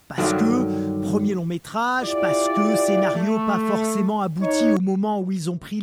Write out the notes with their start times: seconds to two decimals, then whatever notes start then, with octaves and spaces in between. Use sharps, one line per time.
0.18 G2 D3 D#3 F#3
2.00 E4 F4 G4 D5
3.14 A3
4.41 D#4 C#5